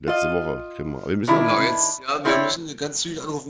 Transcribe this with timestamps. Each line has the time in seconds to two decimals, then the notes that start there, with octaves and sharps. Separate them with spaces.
0.08 F4 D#5
1.28 D#3 D4 E4
2.25 C4 E4 G#4 A4 C#5 D5